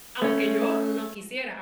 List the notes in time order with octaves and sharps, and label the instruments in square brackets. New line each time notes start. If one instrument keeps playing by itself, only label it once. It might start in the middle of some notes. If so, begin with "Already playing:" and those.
[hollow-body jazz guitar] A3 C#4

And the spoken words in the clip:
Aunque yo no quisiera.